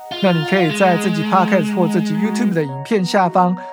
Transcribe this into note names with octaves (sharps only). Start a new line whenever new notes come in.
F4
G#3